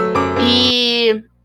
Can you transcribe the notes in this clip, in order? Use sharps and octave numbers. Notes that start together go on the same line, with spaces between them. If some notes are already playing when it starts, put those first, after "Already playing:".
Already playing: F#3 A3 E6
F#2 D6
F#2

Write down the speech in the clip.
E,